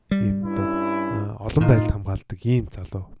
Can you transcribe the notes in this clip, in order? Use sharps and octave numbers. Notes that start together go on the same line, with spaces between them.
G3
G2 C#4 E4
A2 D#4 F4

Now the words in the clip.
ийм одоо олон байралд хамгаалдаг ийм залуу.